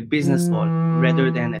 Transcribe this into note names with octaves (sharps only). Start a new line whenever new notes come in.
F3
E3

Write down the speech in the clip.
business role rather than a